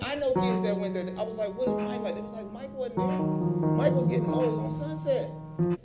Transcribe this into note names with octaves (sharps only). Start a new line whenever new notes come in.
F#3
G#3
F#3
D#3
F3
D#3
F3
F3
D#3
F3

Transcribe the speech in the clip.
I know kids that went there. I was like, "What is Mike like?" It was like Mike wasn't there. Mike was getting hoes on Sunset.